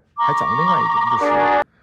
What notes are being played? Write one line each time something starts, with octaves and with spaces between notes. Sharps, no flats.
A#5 C#6 D6
D4 F#4 G#4 A#4